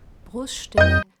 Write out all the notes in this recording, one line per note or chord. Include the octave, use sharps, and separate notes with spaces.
F2 D#5 G6